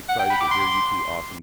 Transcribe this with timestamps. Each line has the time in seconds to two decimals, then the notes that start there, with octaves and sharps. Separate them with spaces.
0.09 F#5
0.20 G5
0.30 B5
0.41 D6
0.51 C6